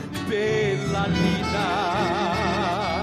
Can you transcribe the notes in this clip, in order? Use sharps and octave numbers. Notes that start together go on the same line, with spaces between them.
C#3 F#4 C#7
D#2 G#2 F3 F#5 G6
G#4 F5 G5 A5
G3 F4 D#5 A5 A#6